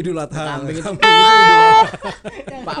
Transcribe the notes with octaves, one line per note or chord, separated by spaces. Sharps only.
A4